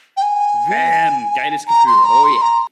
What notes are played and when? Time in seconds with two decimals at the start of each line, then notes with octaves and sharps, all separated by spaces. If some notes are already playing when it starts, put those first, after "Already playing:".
0.17 G5
0.22 G#5
1.68 A#5
1.86 C6
2.04 A#5
2.23 C6
2.41 A#5